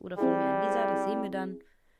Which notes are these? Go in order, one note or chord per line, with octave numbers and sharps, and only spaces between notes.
G3 C4 E4 G#4